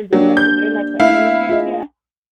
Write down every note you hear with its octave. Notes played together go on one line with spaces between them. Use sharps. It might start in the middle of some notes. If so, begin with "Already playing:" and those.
F#3 A#3 D4 G4
C5 G6
A3 E4 F5
F4 G#4 D#5